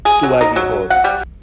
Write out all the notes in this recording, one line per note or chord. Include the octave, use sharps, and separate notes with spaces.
G#4
F#3
D#4
F#3
F#5
G3